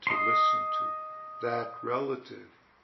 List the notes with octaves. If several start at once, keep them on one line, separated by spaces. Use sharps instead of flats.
D#5 C6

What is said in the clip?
to listen to, that relative